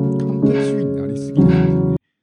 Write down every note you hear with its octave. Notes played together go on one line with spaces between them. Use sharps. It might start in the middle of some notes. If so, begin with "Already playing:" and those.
Already playing: C#3 F#3 A3 C#4
C#3 G#3 C#4
E2 C#3 F#3 C#4